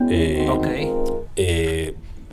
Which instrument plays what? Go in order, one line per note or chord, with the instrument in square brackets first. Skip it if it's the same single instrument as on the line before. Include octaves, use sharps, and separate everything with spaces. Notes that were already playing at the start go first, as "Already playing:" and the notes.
Already playing: [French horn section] B2 G#3 C#4 E4 [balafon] B3
[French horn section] D#3 G#3 C4 D#4 F#4
D#3 G#3 C4 F4 A#4